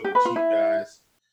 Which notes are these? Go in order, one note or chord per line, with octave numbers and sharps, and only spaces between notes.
G4
B4
F4
E4